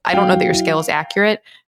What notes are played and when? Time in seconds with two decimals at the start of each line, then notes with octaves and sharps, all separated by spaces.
0.13 F#3 F5 G5
0.33 F#3
0.51 E4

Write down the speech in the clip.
i don't know that your scale is accurate